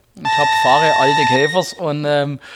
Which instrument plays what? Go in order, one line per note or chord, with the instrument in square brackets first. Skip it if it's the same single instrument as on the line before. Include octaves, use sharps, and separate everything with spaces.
[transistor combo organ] A5 [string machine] A#6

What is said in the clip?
Ich habe fahre alte Käfers und, ähm,